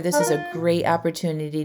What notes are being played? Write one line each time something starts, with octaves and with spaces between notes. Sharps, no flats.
D4
A#4
F4